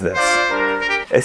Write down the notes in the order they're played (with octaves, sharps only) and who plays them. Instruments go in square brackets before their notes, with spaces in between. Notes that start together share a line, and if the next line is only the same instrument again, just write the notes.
[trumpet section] D4 F4 D5 F5 [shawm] C5
[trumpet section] G3 D4 A#4
[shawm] A#4
G4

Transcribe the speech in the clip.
this it